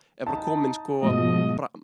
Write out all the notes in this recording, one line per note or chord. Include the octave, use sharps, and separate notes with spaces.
D#4 A5
G#2 B2 F3 D#5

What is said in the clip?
er bara komin sko bara